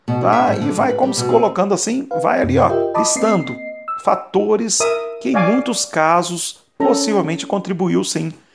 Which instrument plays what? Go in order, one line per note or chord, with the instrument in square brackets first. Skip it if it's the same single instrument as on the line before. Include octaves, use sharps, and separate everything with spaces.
[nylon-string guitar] B2
D4
E5
G#2
D3
G#2
B4
G3
B2
C4
[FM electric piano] B4 F5
F#2 C3
F4 G4 A#4 D#5 E5 G5
D#5 A5 B5 D6 D#6
A#3 C4 D#5 C7
E6
[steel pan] A#4 E5 D#6
C#5 D5 F5 G#5 D6
C#4 A4 A#5